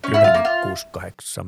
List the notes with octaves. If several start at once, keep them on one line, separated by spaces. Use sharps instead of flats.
C#4
E4
F4
A#3
F4